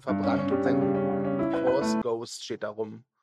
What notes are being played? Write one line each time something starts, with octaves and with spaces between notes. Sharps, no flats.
G2
C#4
C#4
G3
C#3
G3
C#4
C#3
C#4
E4
B4
B4
A3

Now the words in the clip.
verbrannt und sein Force Ghost steht da rum.